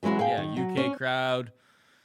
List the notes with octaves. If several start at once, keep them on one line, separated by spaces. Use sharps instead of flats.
E3 F#3 G#3 E4 F#4
G#4 F5 G5
D#3
F#3
C#4 C#5